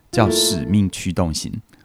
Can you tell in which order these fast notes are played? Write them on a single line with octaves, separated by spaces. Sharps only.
F4 E4 A#3 A3